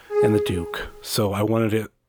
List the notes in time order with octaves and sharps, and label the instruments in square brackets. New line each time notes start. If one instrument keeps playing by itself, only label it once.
[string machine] G#4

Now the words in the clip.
and the Duke. So I wanted it,